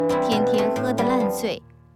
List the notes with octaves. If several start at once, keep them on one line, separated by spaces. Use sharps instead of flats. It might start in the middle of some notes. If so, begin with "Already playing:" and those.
Already playing: E3 D4
G3 C4 E4
B2
A3 C4
A2
G3 B3
F3